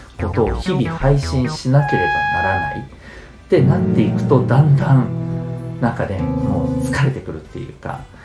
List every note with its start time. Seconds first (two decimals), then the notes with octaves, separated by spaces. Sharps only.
0.19 F2
0.34 G2
0.47 A#1
0.66 F#3
0.85 E3
1.00 D#1
1.23 E2
1.44 D#3
1.79 G#5
3.52 G2 A#2 D#3 F3 F#3 A3
4.59 B2 E3
6.19 D#2 C3 B3 C4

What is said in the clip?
ことを日々配信しなければならないってなっていくとだんだんなんかねもう疲れてくるっていうか、